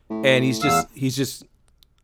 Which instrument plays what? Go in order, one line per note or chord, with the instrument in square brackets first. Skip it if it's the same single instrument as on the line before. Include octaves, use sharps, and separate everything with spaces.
[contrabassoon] A2
[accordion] E2 F5 E6 [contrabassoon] A2